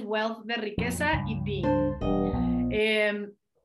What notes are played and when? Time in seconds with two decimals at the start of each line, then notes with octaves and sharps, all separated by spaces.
0.77 F2 A#2 F#3
1.13 C#2 G2
1.63 D4 C5
2.01 E1 G2 D#5
2.33 A#1 F3 B3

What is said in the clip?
Wealth de riqueza y being. Em,